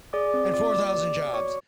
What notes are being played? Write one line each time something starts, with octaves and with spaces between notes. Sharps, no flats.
G#4 D5 D6
C4
F4 D5 D6
A#3
G4
B3
F#4 C#5 C#6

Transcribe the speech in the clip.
and four thousand jobs.